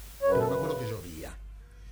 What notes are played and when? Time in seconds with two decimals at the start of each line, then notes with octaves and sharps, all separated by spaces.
0.23 F#2 C#5
0.31 B4
0.39 A4
0.47 B4
0.55 C#3